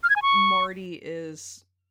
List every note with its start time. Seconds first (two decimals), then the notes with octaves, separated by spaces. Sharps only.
0.03 F6
0.10 G#6
0.16 G#5
0.22 C#6